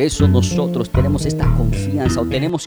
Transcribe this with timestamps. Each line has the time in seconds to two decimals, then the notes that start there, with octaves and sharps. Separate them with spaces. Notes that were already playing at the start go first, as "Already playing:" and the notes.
0.19 F#2
0.51 F3
0.94 F#1
1.21 D#3
1.42 D#1
1.72 G2
2.05 E2
2.31 C#3